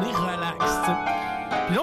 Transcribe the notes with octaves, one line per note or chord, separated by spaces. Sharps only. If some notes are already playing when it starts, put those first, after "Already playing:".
Already playing: F3 G#3 B3 E4 B5 C#6
C6 D6
F#3 A3 D4 C6 D6
F#5 G#5
F5 G5
G#3 C4 D#4 G4 F#5 G#5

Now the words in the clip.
est relax. Puis là,